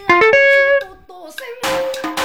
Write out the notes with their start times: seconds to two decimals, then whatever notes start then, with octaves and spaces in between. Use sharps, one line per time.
0.09 F4
0.21 A4
0.33 C#5